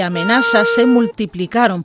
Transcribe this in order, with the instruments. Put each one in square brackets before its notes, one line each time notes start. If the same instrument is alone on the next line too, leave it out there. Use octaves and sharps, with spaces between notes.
[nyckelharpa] A#4